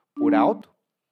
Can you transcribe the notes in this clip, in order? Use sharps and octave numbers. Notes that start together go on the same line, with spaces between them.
D4
G3
A3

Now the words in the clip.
por alto.